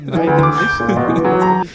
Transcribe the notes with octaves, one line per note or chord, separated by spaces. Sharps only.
E3
D2
D6
G6
A#2
B2
E3
F#3
A#5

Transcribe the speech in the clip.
nein, eben nicht. Ja, Also letztendlich